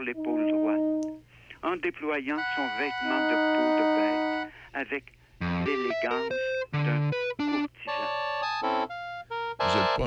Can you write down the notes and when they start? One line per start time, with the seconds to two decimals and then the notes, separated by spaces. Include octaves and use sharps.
0.17 D#4
2.38 F#5 B5 F#6
3.05 D#4
5.41 F2
5.66 G4
5.90 E5
6.11 A#4
6.31 C5
6.74 D3
7.12 B4
7.39 D4
7.88 C#5 D5 A5
8.42 G#5 A5 D#6
8.62 C4 C#4 E4 A4
8.90 F5
9.31 A#4
9.60 A#4 C5 D5 E5 G#5 A5